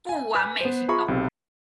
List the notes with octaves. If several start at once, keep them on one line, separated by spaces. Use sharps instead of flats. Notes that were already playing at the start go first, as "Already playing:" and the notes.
G#5
B4 G#5 D6 F#6 B6
B3 C5
F4 G#4 E5 A#5 B5 C#6
B1 C3